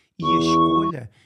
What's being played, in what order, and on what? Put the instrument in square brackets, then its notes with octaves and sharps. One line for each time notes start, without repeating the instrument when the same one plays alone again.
[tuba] E2 [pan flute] C#6